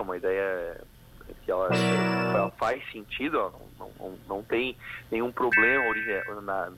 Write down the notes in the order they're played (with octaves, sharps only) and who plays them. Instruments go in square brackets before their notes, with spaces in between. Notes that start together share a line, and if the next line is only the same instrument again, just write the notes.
[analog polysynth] B2 F#3 E4 A#4 D5 E7
[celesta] G6 A6 B6 C#7 E7